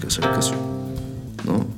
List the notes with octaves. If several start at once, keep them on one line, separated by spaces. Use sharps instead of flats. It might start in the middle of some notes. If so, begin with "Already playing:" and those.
C3 A#3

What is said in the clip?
que hacer caso, ¿no?